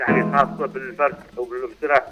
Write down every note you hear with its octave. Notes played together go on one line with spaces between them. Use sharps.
E3 G#3 A3 B3 F4